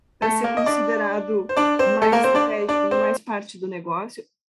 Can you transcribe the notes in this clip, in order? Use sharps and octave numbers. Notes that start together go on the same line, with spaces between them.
A3 A4
A#3 A#4
D#5
D4 D5
C5
D4 D5
C4 C5
A3 A4
A#3 A#4
C4 C5
D4 D5
D4 D5
C4 C5